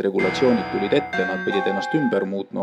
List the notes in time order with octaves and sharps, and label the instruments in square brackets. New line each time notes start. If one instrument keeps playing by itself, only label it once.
[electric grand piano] B1 E2 E3 [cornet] F#5 [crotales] C7
[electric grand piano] F#3 F5 C7 [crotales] G6
[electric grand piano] C5 G5 C#6 [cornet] G#5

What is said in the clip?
regulatsioonid tulid ette, nad pidid ennast ümber muutma,